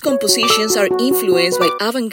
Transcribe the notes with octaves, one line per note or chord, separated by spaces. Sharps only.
C#5
F#4
D6
A4 E6
F#4
F#4
F#4
F#4
B4
D6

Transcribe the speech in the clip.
compositions are influenced by avant